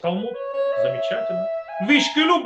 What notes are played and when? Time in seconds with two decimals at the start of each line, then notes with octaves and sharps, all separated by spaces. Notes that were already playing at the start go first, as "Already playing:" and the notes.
0.14 B4
0.34 C#5
0.53 C#5
0.72 E5
1.68 G#5
1.89 A#5
2.07 G#5